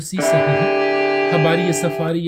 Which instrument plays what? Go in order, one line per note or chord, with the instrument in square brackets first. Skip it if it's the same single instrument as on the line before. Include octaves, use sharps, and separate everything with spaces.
[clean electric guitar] D3 E4 [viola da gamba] G4 G#4